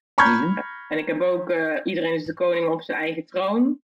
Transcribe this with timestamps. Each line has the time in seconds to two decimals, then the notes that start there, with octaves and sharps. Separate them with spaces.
0.18 A#5 B5 C#6 F6 G6 G#6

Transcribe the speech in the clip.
Mhm. En ik heb ook, eh, iedereen is de koning op zijn eigen troon.